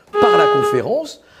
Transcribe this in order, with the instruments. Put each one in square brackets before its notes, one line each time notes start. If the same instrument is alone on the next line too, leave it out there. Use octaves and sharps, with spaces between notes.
[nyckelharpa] G#4